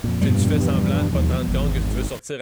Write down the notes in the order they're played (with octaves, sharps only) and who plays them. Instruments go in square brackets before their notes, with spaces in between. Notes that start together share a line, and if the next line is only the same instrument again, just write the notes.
[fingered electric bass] F2 A#2
[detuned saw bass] G2 [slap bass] B2 F3 G3
[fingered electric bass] E2
[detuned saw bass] D#2
G#1